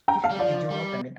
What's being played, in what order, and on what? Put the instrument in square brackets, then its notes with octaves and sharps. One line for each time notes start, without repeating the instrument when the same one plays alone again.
[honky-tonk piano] G5 A#5
F5 A5
[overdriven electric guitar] G3
[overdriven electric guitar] F3 [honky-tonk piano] D5 F5
[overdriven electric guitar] G3